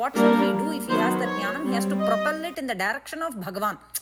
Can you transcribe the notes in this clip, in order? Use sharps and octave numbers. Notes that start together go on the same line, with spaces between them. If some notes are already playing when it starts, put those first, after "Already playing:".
G3 A#3 D4 A#4
D#3 F#3 B3 C5
C#5
G3 C4
D#5